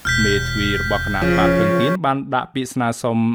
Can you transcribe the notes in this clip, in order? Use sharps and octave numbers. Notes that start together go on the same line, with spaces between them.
E1 D#2 F6 G6 B6
C#3 F3